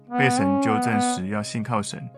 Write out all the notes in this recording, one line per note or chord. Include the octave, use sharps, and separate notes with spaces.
B3
C#4
B3
B3